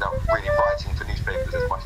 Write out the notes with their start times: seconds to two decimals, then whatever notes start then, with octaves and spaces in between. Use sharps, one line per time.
0.11 C5
0.28 E5
0.47 D5
1.35 C5
1.53 C5
1.58 B4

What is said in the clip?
up really writing for newspapers as my